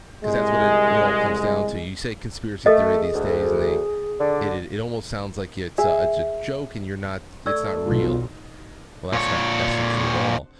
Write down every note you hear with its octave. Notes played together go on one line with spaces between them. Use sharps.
C2 G#3
A3 A4 A#4 D#5
G#4
D2
D3 D5
G#4 E5
A3 A4 D5 C#6 E6
B1 F4
A#2 C#5